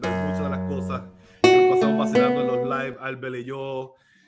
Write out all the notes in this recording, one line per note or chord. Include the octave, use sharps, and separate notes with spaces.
F#2
F#4
A3
B3